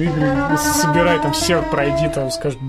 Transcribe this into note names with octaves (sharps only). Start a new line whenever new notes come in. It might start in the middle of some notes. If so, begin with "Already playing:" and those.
B3
C4
C#4
D4
D4
C#4
D4
D4
D4
D#4
E4
D#4
E4
E4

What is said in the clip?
игры, собирай там всех, пройди, там, скажем,